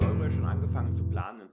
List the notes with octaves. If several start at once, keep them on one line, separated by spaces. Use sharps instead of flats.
F2 A2 C3 E3